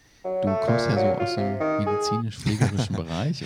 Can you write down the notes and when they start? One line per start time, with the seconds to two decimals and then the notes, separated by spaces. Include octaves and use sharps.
0.24 F#3
0.47 A3
0.67 A#2
0.96 F#3
1.19 F4
1.37 C3
1.60 D#3
1.86 G#4